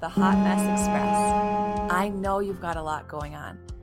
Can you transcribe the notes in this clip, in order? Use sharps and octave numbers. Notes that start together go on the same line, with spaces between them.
G3 G#3 G#5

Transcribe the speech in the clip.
the hot mess express. I know you've got a lot going on.